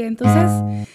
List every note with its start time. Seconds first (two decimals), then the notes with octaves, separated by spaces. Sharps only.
0.24 G#2